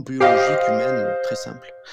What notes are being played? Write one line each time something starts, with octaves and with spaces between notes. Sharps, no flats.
G4 C5 D#5 F5 C7